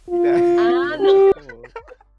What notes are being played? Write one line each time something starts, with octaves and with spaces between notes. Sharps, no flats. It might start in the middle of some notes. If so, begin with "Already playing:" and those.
F4
G4